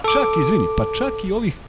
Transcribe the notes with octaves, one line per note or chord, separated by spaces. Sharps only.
A4 D6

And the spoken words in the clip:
čak, izvini, pa čak i ovih